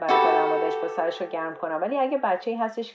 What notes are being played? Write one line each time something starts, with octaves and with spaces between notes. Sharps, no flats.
F#4 G4 A4 B5